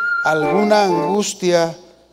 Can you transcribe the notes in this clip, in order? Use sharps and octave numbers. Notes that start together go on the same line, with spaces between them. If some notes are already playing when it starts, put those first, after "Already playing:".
Already playing: F6
D4 F4 A4 G5
F5
G5
D4 F4 A4 A5